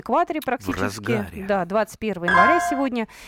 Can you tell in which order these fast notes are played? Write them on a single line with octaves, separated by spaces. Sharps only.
G#6 G6 C6 F5